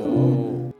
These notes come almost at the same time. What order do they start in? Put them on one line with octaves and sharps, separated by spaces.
D4 B3 F4 C3